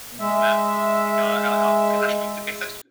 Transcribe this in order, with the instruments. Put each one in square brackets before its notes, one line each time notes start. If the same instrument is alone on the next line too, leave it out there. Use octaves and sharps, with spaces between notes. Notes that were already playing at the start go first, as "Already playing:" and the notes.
[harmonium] G#3 E5